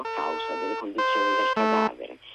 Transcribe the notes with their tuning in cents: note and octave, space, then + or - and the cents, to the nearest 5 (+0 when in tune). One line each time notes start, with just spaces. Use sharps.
A4 +40
C5 -10
A3 -10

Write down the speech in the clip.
a causa delle condizioni del cadavere.